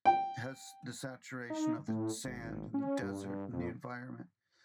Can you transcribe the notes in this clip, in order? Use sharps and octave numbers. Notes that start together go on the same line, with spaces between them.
G5
D#4
A2
G#1
G#1
C#4
G2
F2